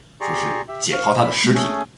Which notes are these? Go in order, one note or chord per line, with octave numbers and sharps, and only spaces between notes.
G4 G#4 D5 A#5 C6 C#6
G4 E5
F5 C#6
B5
A3 C#4 G#4 A4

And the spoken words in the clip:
说是解剖他的尸体，